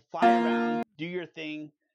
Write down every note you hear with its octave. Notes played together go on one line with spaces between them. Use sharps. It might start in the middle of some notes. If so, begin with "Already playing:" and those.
A#3 F4